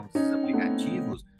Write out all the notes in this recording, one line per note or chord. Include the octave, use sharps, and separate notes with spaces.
C#4 D#4
C4
A3 B3